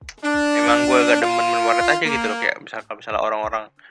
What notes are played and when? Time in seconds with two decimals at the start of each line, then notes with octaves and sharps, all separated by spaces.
0.24 D4
1.22 F4
2.05 A#3